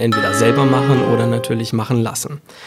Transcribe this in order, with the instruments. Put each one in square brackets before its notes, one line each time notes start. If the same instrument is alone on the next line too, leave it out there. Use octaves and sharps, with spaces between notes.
[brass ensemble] F#2 G#4 [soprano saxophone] C#4 [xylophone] E6 A6
[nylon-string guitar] G4 C5